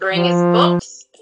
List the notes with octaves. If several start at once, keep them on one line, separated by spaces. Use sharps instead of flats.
F3